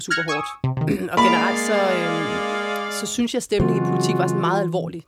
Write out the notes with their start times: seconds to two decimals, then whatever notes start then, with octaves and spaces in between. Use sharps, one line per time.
0.10 F6 F#6 G#6 A#6 C#7
0.28 G#5 C#6 D#6 E6
0.64 C3
0.77 C3 D#3
1.17 G#3 A#3 D5 F5 B5
3.60 C#3 E3 F#3 G#3 C4 F4 F#4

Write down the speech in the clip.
super hårdt. og generelt så, øh, så synes jeg, at stemningen i politik var sådan meget alvorlig.